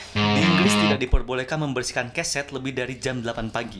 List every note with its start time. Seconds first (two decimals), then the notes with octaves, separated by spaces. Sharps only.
0.16 G#2
0.41 F#2
0.65 G#2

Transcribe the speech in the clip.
di Inggris tidak diperbolehkan membersihkan keset lebih dari jam 8 pagi.